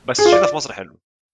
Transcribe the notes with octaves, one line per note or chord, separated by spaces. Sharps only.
G#4
F4
D5